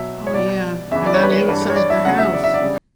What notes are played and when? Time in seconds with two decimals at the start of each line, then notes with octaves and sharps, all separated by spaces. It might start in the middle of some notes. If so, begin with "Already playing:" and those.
Already playing: B2 F#3 E5
0.27 C#5
0.34 B2 G3 D5
0.91 E2 C#3 E3 E5
1.06 D5
1.14 C#5
1.23 B4
1.31 C#5
1.48 G2 E3 G3
1.70 C#5
1.76 D5
1.90 E5
2.05 E2 C#3 F#3 F#5
2.19 E5
2.33 D5
2.44 E5
2.54 D5
2.62 C#3 G3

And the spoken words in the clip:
Oh, yeah. And Yeah, I'm inside the house.